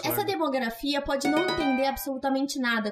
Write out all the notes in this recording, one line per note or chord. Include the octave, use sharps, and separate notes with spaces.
F#5
D#5
B5
G5